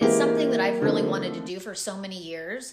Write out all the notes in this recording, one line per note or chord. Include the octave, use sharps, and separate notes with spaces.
E3 G#3 A#3 C4 E4 G4
D3 F3 A3 C4 D#4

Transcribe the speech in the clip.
It's something that I've really wanted to do for so many years.